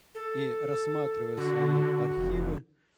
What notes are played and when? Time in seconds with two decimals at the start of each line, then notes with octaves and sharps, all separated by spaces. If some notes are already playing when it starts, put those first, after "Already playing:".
0.15 A4
1.37 D3 F#4
2.17 F1